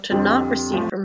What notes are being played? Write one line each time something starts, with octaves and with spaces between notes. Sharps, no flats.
F2 D3 G3 C4
A2 F3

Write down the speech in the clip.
to not receive from